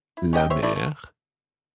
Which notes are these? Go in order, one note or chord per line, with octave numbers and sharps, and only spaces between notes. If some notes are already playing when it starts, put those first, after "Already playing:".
E4
C#4 G4 D#5 G5
G4 C5 C#5 E5
A3 E4 D5
A3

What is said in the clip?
la mère